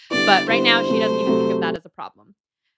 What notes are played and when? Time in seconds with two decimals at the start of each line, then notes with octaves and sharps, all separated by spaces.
0.11 D3 G3 B3 E4 D5
0.49 D3 G3 B3 E4 C5
0.87 C3 F#3 A3
1.26 C3 F#3 A3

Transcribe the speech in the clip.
But right now, she doesn't even think of that as a problem.